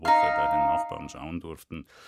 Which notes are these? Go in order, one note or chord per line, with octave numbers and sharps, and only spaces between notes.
D#4 F5